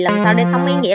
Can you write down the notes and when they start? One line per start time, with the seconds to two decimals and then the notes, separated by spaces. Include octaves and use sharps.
0.08 G#3
0.24 F3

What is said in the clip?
Làm sao để sống ý nghĩa?